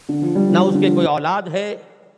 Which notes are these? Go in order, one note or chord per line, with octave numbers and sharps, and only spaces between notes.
D3
F3
G3
F3
F3
D3
F3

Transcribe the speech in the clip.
نہ اس کے کوئی اولاد ہے